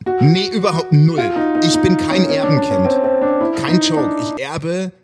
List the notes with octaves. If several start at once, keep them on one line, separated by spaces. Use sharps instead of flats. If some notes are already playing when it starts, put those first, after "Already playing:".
F#4
F4
D#4
D#4
D#4
C#4
C#4
D4
D4
C#4
C4
C4
D4
E4
D#4
D4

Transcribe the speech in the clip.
nee, überhaupt null. Ich bin kein Erbenkind. Kein Joke. Ich erbe.